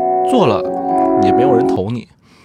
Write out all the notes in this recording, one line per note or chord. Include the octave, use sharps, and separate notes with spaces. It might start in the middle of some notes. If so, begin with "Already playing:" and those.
Already playing: B2 F#3 B3 C#4 E5
C#5
F#2 C#3 F#3 G4
F#4
E4
F#4
F#2 C#3 G3 A#3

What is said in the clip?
做了也没有人投你。